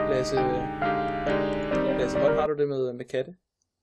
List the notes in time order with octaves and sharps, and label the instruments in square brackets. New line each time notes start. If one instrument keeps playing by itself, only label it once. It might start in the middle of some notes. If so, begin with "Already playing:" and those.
Already playing: [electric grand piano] D3 G#3 D#4 G4 [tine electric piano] D#5
[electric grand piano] D3 G#3 D#4 G4 [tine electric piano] G5
[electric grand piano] D3 G#3 D#4 G4 [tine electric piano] F5
[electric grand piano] D3 G#3 D#4 G4 [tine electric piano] D5
[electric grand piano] D#3 G3 C4 D#4 G4 [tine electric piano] D5
[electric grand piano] D#3 G3 C4 D#4 G4 [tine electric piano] D5
[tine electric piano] A#4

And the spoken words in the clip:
Lasse, Ja. Lasse, hvordan har du det med, med katte?